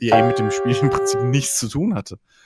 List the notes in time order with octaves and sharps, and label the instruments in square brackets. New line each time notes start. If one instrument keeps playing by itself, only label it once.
[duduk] G4 [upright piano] C#5 F5 G5